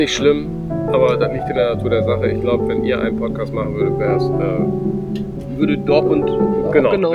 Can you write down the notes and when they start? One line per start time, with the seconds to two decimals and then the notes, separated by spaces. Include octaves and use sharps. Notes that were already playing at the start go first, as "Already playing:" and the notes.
Already playing: F#4
0.18 D2
0.44 E3
0.70 C#3 E4
0.88 A4
0.96 C#3
1.05 B4
1.21 D3 E5
1.39 F#5
1.47 F#3
1.57 D5
1.73 G1
1.91 C#5
2.00 G1
2.08 A4
2.25 D2 G4
2.43 G4
2.52 D2
2.59 A4
2.77 D2
3.03 D2
3.30 C#3
3.55 E2
3.80 C#3 G4
4.07 C#3 F#4
4.32 E3 E4
4.58 G3 F#4
4.85 G3
5.10 G3
5.37 C#3
5.62 G3
5.88 C#3 F#4
6.05 G4
6.14 C#2
6.22 A4
6.40 G3 A4
6.65 D3 B4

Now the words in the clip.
nicht schlimm, aber das liegt in der Natur der Sache. Ich glaube, wenn ihr einen Podcast machen würdet, wäre es, äh, Würde Dortmund äh, auch genau, genauso.